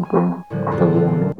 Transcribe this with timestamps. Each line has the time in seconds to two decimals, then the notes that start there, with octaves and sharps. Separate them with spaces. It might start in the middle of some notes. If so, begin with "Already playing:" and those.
0.05 G#5
0.50 A2 D3 F3 G3 A#3
0.72 F2 F4 A4 F#6
0.94 A#2 F3 F4